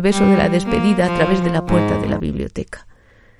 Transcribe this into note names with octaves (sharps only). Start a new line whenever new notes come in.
G3
A#3
F3
G#2